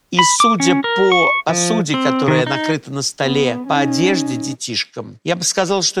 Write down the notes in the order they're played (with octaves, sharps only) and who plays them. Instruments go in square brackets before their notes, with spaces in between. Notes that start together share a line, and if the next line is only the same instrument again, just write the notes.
[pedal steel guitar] B5
D6
C#4
A#4
C#6
F3
C4
D#3
D#4
[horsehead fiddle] B3
C#4 D#4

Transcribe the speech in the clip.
И судя по посуде, которая накрыта на столе, по одежде детишкам, я бы сказал, что